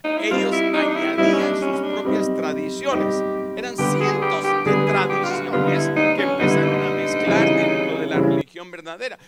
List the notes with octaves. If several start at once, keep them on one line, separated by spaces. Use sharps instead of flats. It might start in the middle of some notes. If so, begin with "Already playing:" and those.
D#4
E4
G3 C4 D#4 F4
E4
D#4
D4
D#4
E4
G3 C4 D#4 E4
C#4
D4
C#4
C#4
D4
G3 C4 D#4
G3 C4 D#4 G4
D3 G3 B3 G4
G#4
G4
G4
D3 G3 B3 G#4
G#4
G4
F4
F#4
D3 G3 B3 F4
D#4
E4
D#4
C#4
D3 G3 B3 D#4
E4
D#4
C#3 E3 G3 C4 E4
C#3 E3 G3 C4 E4